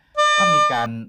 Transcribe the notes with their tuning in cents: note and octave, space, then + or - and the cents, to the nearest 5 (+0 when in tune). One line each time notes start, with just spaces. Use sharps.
D5 +35